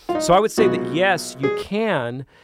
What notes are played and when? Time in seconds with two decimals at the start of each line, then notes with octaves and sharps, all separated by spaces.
0.09 F4
0.15 D#4
0.57 B1 A#2 G#3 B3 D#4 F#4
1.43 G#4